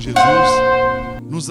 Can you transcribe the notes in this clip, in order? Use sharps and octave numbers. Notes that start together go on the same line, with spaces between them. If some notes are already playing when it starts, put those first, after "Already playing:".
C5 F#5